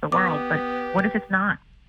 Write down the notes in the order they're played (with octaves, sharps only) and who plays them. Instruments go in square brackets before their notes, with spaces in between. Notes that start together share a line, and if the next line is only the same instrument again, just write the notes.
[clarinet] B3 [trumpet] G4 [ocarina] B4 [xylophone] D6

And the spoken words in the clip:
the world. But what if it's not?